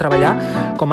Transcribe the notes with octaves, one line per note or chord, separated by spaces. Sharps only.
F#4 A4
C3 F#3 B3 E4
B2 F#3 A3 D4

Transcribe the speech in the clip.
treballar com